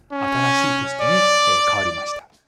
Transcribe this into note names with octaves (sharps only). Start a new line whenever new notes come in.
C#4
D5